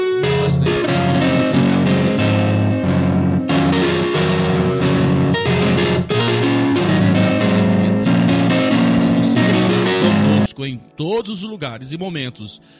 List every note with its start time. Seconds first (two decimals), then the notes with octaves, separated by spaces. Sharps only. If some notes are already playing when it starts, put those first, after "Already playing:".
Already playing: F#4
0.23 F2 C#3 G#4
0.66 F4 G#4
0.84 D#4
0.88 F#2 C#3 F3 C#4 F4
1.14 C#4
1.21 C4 D#4
1.53 F#2 C#3 F#3 A#3 C#4
1.86 G#3 C4
2.18 G#2 F3 C4 D#4
2.83 F#2 C#3 F3
3.49 F2 D#3 F#3 C#4 F4
3.72 A#4
3.82 F4 G#4
4.14 F2 D#3 F#3 F#4 A#4
4.80 F2 C#3 F#3
5.34 A#4
5.46 F2 C3 F#3 G#4
5.61 G#3 C4
5.77 F4 G#4
6.10 F3 G#4
6.14 A#2
6.19 A#4
6.27 F4 G#4
6.43 C#4 F4
6.75 G#2 D#3 F#3 F4
6.88 D#4
7.01 C#4
7.15 C4 D#4
7.41 G#2 F#3 G#3 C4
8.06 A#2 F3 A#3 C#4
8.28 C#4 F4
8.50 C4 D#4
8.71 A#2 F3 A#3 C#4
9.36 A#2 F#3 C4 D#4
9.48 G#4
9.53 D#4 F#4
9.69 F4 G#4
9.86 F#4 A#4
10.02 G#2 F#3 G#3 C4